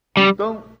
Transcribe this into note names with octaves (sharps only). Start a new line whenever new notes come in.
G3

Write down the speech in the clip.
então,